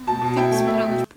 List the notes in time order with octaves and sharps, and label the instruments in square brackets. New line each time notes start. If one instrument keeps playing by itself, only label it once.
[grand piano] B2 [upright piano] A5
[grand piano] B2
[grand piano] E4 [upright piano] G5
[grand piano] A3
[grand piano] B2 [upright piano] E5
[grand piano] B2